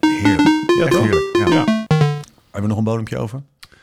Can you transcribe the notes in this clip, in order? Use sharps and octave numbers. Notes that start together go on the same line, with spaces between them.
D#4
D4
D4
D#4
F4
F4
G4
F4
F4
D#4
A3
D#3
D3